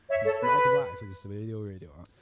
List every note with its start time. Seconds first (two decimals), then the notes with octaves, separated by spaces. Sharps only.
0.09 C#5 E5
0.24 A4 C#5
0.40 B4